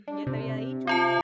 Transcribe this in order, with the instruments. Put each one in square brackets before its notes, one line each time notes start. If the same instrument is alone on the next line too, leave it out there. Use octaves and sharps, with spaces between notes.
[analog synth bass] D4
C3
[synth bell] C4 F4 A5